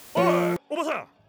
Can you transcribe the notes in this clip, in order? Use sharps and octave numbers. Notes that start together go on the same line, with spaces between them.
F3 C#5